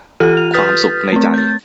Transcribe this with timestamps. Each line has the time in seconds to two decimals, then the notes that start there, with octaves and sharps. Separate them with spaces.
0.20 E3 F4 G4 A4 F6 D#7
0.37 F7
0.54 B4 D#6 F6 G6 A6 B6
1.13 A3 C4
1.34 G6 A6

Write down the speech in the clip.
ความสุขในใจ